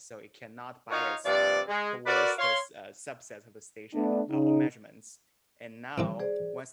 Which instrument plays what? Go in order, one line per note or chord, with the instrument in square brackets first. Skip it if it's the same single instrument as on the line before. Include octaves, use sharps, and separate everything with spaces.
[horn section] D#4 F4 F#4 A#4 C#5 F5
G2 C3 F3 D5
G#3
F#4 A#4 B4 D5
C#5 F5 C6
[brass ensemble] A3 B3 D4
C#3 D#4
[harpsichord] C2 C3 D#3
[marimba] G#4 C5 D5